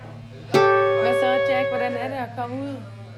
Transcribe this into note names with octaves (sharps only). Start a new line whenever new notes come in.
G4 A4 C#5